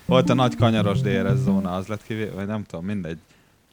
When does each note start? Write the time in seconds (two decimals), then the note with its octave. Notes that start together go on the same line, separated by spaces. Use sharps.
0.09 F3
0.26 D4
0.43 A#3
0.60 A2
0.78 F3
0.95 C3
1.12 A#3
1.29 C3
1.47 G3